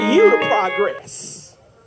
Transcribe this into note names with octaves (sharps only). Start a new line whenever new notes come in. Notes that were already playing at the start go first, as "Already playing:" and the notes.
Already playing: G#3 D#4
G#4
C#5
C#5